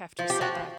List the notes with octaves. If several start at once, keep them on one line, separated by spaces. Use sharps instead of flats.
F3
G4
F3 F#4